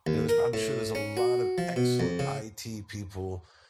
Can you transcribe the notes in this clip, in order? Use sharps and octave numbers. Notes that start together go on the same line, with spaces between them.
D#2
A#4
A2
C#4
F#4
F3
B2
F2
C#3